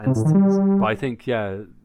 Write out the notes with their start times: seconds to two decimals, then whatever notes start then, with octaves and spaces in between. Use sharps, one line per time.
0.06 C3
0.15 A2
0.25 D#3
0.34 G3